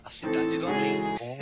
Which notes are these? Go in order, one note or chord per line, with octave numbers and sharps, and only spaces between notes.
A2 E3 C4 D#4 A4
C#3 E3 G#3 D#4 F#4 G#4